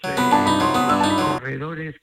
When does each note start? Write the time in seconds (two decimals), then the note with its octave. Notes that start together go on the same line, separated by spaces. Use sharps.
0.04 F#3
0.17 B3 B5
0.32 G2 A5
0.46 D#4 B5
0.60 F#3 C6
0.75 B3 D#6
0.89 G2 E6
1.00 A5
1.04 D#4
1.10 B5
1.18 F#3 C6